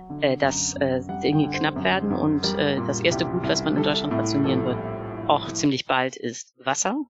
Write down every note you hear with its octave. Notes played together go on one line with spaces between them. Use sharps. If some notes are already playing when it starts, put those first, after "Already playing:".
Already playing: F#3
D3
F#2 A#5
F#2
G3 F#5
G5
D3
C5
F#2
F#2
G3 A#4
A#2
C2 G4
C2
G3 A4
A2
A#1 A4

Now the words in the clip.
äh, dass äh, Dinge knapp werden. Und äh, das erste Gut, was man in Deutschland rationieren wird, auch ziemlich bald ist Wasser.